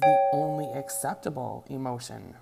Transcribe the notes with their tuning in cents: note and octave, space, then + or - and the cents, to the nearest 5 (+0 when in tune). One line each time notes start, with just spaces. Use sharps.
C#5 +0 G5 -10